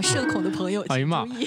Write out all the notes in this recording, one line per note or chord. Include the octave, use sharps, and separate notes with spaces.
F#4
B4
D#4